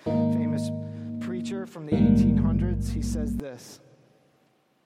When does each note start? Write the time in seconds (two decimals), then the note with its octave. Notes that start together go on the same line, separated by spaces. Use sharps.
0.06 G#2 D#3 A#3 D#4
1.92 A#1 G#2 D#3 G3 A#3